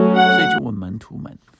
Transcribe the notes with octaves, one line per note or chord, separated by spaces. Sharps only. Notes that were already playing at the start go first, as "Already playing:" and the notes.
Already playing: F#3 A3 C#4
F#5